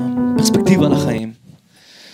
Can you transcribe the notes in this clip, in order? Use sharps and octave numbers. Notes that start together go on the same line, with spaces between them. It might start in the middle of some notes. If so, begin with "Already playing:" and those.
Already playing: B3
B3
A3
G3
F#3
D3
D3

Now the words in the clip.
פרספקטיבה לחיים.